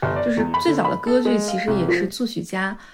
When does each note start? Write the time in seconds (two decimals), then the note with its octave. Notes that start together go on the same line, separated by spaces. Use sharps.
0.02 G1
0.16 D5
0.37 E2
0.54 B5
0.67 D3
0.85 B5
1.07 A4
1.25 G#3
1.48 F5
1.68 C2
1.88 F3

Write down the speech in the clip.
就是最早的歌剧其实也是作曲家